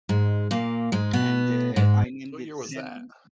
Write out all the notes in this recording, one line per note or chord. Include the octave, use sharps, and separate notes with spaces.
G#2 G#3
A#2 A#3
G#2 G#3
B2 B3
G#2 G#3